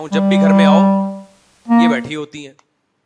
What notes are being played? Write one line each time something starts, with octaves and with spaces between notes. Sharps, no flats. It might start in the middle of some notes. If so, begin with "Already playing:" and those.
G3
A#3